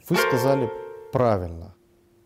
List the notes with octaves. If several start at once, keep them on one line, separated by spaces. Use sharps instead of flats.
F#4 A4 A#4 C5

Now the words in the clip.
Вы сказали правильно.